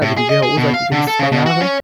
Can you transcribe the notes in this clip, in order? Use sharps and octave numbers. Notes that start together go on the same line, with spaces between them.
A2
G#4
D#5
G#4
B2
F5
D3
A4
C#3
B2
F#4
C#4